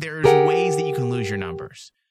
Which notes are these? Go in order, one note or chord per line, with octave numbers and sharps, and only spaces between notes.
G4 G#4 A#4 D5 F#5 G5